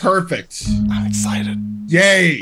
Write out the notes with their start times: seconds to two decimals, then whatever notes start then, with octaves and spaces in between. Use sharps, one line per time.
0.61 G#2 G#3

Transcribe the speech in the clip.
Perfect. I'm excited. Yay.